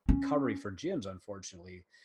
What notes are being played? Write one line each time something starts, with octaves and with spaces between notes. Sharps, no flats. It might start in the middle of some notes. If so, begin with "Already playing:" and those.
C#4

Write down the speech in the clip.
recovery for gyms, unfortunately,